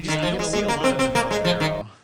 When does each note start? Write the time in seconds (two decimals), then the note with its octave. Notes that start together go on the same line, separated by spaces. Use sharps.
0.08 D#3
0.23 F3
0.39 G#3
0.53 G#3
0.68 A#3
0.84 C4
0.99 C4
1.15 A#3
1.31 G#3
1.45 F3
1.60 D#3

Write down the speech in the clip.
just Yeah, I don't get see a lot of them uh, out there. Aero.